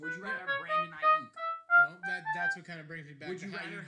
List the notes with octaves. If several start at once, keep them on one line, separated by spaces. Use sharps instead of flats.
B4
C5
C#5
D#5
D#5
E5
F5
G5
A5
G5